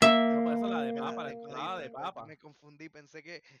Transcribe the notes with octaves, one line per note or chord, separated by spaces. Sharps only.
A#3 E5